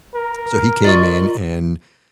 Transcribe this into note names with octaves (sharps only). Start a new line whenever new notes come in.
A#4
F4 D5 D#5 C#6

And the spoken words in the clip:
So he came in and